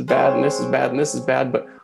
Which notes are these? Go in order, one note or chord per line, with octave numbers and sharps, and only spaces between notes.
G#3 C4 C#5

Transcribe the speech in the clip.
bad and this is bad and this is bad but